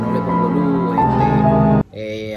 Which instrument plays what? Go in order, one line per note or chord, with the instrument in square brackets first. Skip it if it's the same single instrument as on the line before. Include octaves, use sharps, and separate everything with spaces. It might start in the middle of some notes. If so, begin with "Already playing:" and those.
Already playing: [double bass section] A#2 F3 A3 C#4 [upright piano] B5
[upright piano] B5
[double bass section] C#2 C3 D#3 G#3 [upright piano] A5
[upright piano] G#5
E5